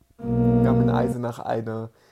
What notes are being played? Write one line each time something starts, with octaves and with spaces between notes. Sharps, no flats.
B1 A#3